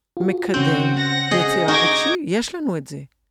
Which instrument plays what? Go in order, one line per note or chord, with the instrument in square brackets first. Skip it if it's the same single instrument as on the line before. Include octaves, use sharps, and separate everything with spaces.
[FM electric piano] F4 F#4
[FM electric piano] C#3 C#4 G6 [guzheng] C4 [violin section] F#4
[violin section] F#5 A#6
[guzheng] G#4 D#5
[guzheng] D#4 F#4 [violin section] D6 G#6 A#6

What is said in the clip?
מקדם יצירה רגשי, יש לנו את זה,